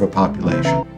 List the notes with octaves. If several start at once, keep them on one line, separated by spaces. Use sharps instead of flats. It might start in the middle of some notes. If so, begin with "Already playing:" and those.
G#3
C#3 E3 B3 E4 C5
C#4 B4 E5 A#5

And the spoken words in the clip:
a population.